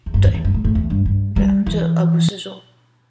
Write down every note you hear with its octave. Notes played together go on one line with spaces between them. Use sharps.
E2
G2
E2
E2
G2
A2
A2
E2
G2
G2
G3
E3